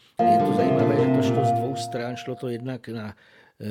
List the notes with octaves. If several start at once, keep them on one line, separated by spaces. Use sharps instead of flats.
F3 A#3 F5
D3 G3
C3 F3 A#4
A#2 D3
C3 A#4
A#2
F5